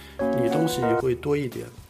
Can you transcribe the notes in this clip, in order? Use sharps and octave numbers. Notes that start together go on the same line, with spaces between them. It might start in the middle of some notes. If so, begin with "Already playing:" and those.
A#3 C#4 F#4 C#5
F4 B4 F#5
F4 A#4 D#5 F#5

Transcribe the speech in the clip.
你东西会多一点。